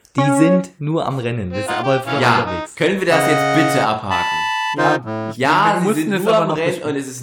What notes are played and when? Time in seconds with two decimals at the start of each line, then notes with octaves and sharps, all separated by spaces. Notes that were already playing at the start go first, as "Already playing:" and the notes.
0.18 C#4
1.53 C4
1.68 D#4 F4 F#5
1.83 G4
2.07 E3 C#4 F5
2.21 A#3 B3 F4
2.46 D#4
3.11 C#3 D#5 F#5
4.10 A5 B5
4.78 D#3 D#4 F4 C5
5.05 A2